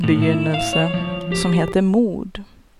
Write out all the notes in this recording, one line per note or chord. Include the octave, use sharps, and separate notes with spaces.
A2
E4
F5
C#5
F3
G4